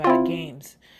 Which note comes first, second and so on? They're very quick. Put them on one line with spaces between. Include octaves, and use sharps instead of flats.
F4 C4 E4